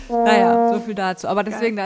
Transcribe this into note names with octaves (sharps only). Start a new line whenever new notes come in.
A#3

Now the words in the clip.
Naja, so viel dazu. Aber deswegen, Geil.